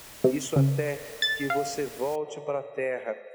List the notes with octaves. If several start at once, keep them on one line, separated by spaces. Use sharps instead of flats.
C3
C#3
A6
F5